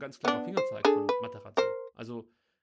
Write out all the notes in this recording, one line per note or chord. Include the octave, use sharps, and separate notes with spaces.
B3 D4
C5
D4 G#4 A4
B4
A#4 C5